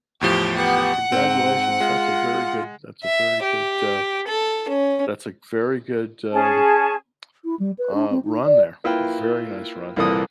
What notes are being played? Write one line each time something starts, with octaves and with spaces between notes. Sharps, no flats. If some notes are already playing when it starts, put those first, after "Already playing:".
E2 A2 F3 G4
B3 G4 F#5
G#2 C4
G#3 F4
E5
G4
A4
C#4
C#4 G#4 A5
E4
G3
B4
D4
C4
D#4
D5
A#3 E4 F4 B4 G5
C2 A#2 E3 A#3 A4 D#6